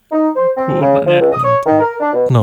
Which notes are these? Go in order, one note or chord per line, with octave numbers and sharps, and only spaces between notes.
D#4
C5
C4
C#3
F3
C#2
D#6
C#5
D#3
A#4
D4
B2